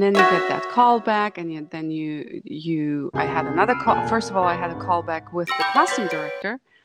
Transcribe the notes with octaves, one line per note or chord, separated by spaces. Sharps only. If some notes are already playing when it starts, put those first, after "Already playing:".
F#4 C#5 E5
C#2 C3 G#4 G6
B5 E6 F6 C7 D7 D#7
E1 C2 A#2 A4 G#5 F#6
A#4
C2 B4 C#6 A6
G#2
G5 C6 E6 A#6 D7
G5 B5 D6 G6
C#5 F#5 C6
B4 C#5 C6 G6 A6 B6
D7